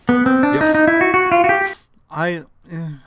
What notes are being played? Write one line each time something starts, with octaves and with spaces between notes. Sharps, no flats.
B3
C4
D4
D#4
D#4
E4
F#4
F#4
F4
F#4
G4